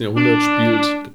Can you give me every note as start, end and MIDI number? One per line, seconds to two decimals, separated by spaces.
0.17 1.05 62